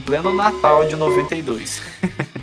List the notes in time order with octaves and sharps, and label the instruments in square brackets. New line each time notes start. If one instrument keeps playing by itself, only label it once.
[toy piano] F#4
A#4 D#5
F#4